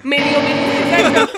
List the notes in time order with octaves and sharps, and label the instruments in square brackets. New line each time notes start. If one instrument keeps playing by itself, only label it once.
[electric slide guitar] A#3 C#4 D4